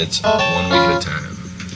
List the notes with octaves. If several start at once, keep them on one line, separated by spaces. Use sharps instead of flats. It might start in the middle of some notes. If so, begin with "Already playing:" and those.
G#3 A3
C#5 G5 A5
C#4 F4 B5